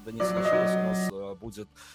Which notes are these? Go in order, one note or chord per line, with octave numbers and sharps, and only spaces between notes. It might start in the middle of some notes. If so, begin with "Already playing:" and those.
F#3 D5
F#3
D#5
F#3